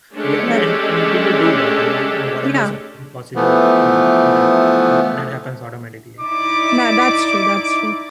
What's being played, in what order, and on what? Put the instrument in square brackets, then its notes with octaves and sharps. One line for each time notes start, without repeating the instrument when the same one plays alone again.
[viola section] G#3 A3 C#4 D4 G4 A4
[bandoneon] E3 F3 A3 B3
[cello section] D#4 E4 D5 [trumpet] D6